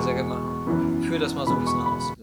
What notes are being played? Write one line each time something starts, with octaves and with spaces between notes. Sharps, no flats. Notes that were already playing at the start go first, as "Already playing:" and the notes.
Already playing: E2 B2 G#3 B3 C#6
F#2 E3 B3
E2 B2 G#3 B3 B5
C#6
B5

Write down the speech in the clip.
sehr gut machen. Führ das mal so ein bisschen aus.